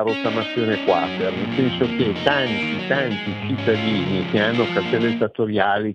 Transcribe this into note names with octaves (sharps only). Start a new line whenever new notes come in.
C#4
D#4
D#4
D#4
C#4
C#4
F#3
G#3
A#2
F3
F2
A#3
F2
D#4
D#4
A#3
D#3
F#3
D#3
G#3
G#2
G#2
C#4
F4
C#3
G#3
F3
G#3
F4
F3
A#3
A#3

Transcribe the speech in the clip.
rottamazione quater, nel senso che tanti, tanti cittadini che hanno cartelle esattoriali,